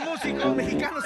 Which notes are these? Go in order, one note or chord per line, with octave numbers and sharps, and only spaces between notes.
C#2
C3
F#1
D2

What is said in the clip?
músicos mexicanos